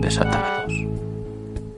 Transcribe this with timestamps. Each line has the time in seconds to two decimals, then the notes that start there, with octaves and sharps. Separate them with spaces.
0.24 G3 F#5
0.43 F#5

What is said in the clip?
desatados.